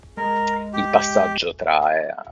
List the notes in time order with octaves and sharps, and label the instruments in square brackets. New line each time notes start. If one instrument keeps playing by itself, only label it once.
[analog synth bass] G#3 [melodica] A#4
[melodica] G4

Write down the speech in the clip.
il, passaggio tra eh,